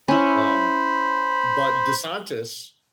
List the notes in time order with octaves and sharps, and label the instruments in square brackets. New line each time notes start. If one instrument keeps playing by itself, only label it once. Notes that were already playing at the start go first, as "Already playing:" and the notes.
[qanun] C#4 E4 [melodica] C5 B5